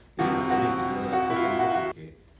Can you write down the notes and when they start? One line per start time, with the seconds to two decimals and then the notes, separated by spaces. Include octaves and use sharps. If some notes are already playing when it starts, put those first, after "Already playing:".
0.19 F2 C3 F3 F#4
0.50 F#4
1.13 F#4
1.30 E4
1.36 F4
1.59 F#4
1.75 F#4